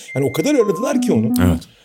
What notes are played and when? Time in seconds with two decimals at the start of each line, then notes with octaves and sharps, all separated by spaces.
0.08 C7
0.60 C6
0.93 B3
1.15 A3
1.30 B3